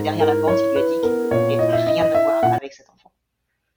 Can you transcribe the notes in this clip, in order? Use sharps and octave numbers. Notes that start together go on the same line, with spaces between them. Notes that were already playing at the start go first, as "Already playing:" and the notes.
Already playing: G#2
E4 A#4
E4 C#5
E4 B4
B3 A#4
A#2 C#5
E4 D#5
E5
E4 D#5
D#5
E4 E5
A#2 F#5